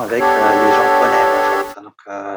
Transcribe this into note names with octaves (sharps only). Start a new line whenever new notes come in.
B3 D4 G4 A4 C#5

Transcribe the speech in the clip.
avec euh, les gens qu'on aime en fait.